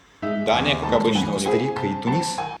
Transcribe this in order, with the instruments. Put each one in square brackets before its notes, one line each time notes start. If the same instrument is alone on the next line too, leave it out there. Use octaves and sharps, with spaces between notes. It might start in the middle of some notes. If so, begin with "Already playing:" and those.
[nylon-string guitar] G#3 D#4 [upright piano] E5
[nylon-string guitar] C3 [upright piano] G#5
[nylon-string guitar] E3 G#3 D#4 [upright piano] A5
[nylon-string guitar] E3 [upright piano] G#5
[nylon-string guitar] C4 E4 G#4 [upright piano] G#5
[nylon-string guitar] C3 [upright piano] A5
[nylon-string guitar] F#3 C4 [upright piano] A5
[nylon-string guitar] D#3 [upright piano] G#5